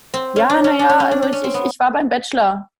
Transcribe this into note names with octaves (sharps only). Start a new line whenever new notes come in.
C4
C#4
D4
C#4
D4
C#4
C#4
D4
D4
C#4
C4
B3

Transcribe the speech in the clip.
Ja, naja, also ich, ich, ich war beim Bachelor.